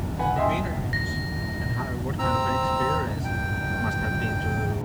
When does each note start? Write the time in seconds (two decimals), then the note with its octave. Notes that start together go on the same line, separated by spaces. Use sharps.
0.19 B4 F#5 G#5
0.36 D#5 E5 G5 G#5 C6
0.93 A#6
2.19 C4 A#5 E6
3.24 G2 G5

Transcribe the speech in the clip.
to the manor house. And how, what kind of experience must have been to